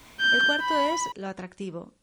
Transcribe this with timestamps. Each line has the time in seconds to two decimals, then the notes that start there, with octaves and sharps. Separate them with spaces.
0.20 G6
0.60 B5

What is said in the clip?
El cuarto es lo atractivo.